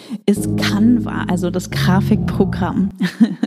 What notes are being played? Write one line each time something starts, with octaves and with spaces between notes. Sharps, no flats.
A1 G#2
F#1 C#2
E1 A#1